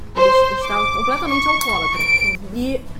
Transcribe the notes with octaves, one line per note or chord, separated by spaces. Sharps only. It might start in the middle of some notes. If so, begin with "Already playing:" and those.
C5
D6
C#6
D7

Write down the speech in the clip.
Ele está completamente alcoólatra. E